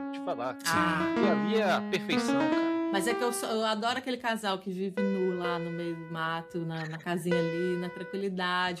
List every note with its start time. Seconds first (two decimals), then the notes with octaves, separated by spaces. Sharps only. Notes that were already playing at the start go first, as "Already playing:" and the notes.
Already playing: C#4
0.76 D#4
1.00 E4
1.16 A#3
1.23 G#3
2.12 B3
2.17 A#3
2.28 C#4
2.40 D#4
2.52 E4
3.10 G4
4.97 B4
5.44 B4
7.31 B4